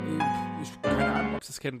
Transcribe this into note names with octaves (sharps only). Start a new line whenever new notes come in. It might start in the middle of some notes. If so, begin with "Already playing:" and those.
Already playing: G#2 F#3 B3
G#5
D2 C#3 G#3 D5
F5
F#5